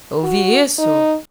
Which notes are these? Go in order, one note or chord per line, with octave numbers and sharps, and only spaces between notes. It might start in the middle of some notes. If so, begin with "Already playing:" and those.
F#4
D#4